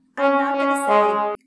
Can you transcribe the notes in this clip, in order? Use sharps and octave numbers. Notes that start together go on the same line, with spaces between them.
C#4
C#4
G#3